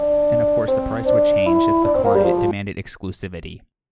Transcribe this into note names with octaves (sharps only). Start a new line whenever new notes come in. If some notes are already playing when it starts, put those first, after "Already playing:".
Already playing: D4
C4
D4
E4
D4
C4
A#3
G3
F3